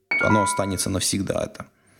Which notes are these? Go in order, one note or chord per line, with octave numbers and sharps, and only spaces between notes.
C#7
F6
B5